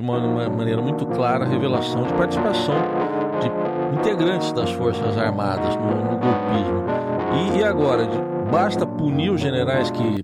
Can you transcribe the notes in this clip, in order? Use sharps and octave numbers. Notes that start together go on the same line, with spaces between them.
F3 A#3 D#4 F#4
B2 F#3 D4
D#3 A#3 D4 F#4
A#2 F3 A#3
G#2 D#3 F#3 D4 F4
B2 A#3 D#4 F#4
F2 D3 F3 A#3 D4
A#2 F#3 D4 F4
D3 F3 G#3 B3 F4
D3 G#3 D#4
F3 G#3 D4 F4
D3 F3 B3
F3 B3 D#4 F#4
D#3 A#3 D#4 F#4
F#2 F3 A#3 F4
G#2 D#3 A#3 D4 F#4
B2 F#3 B3 D4
A#2 G#3 D#4 F#4
A#2 F3 B3
G#2 F#3 B3 D4 F#4
F#2 F3 A#3 F4
B2 G#3 D4
F#2 F3 G#3 D#4 F#4
F2 F3 A#3
F3 A#3 D#4 F#4
D3 F3 B3
G#2 F3 G#3 B3
A#2 F#3 D4 F4
F#2 D#3 A#3
F#2 D3 F#3
B2 G#3 D4 F4